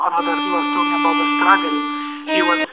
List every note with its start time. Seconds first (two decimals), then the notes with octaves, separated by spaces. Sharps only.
0.18 D4
2.27 D#4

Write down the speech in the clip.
another, he was talking about the struggle he went